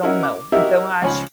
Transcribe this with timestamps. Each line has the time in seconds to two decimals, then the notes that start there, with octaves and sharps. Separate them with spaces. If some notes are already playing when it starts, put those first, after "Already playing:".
0.03 C#4 D#4 E4 F#4 A#4
0.23 D6
0.52 D#4 E4 F#4 G4 A#4 E5
1.02 C#2 F3 C#5 G#5 B5